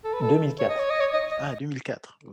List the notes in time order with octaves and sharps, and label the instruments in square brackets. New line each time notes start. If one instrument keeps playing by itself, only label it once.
[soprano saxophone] A4
B4
A4
C#5
D#5
C#5
D#5
C#5
D#5
D#5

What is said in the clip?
2004. Ah, 2004.